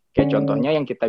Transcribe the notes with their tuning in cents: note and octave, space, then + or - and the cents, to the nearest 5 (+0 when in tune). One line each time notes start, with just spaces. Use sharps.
D3 +5 C#4 +0